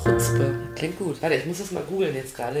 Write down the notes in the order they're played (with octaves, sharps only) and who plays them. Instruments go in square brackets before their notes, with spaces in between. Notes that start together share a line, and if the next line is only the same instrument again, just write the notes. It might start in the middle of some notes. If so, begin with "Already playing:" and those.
[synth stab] C2 A#2 F4 G6 A6